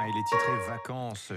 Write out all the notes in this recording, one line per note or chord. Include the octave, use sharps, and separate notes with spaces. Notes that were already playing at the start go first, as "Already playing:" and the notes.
Already playing: A#5
A#4 C#5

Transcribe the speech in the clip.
Ah, il est titré Vacances.